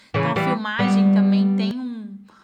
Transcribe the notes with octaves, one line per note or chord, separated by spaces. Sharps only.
C#3 E3
E3 G3
G3 B3